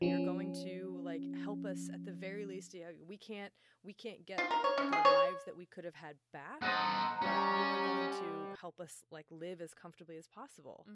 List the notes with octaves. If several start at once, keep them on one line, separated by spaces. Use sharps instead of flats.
F3 C#4
F4
A#4
C#5
C#4
G#4
C#5
B3 A4 C5 D#5 F#5 A#5
G3 C#4 C#5